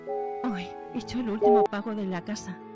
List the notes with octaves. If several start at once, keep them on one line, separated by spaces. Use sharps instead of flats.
G#4 C#5 G5
G#4 D#5 G5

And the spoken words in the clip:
Hoy he hecho el último pago de la casa,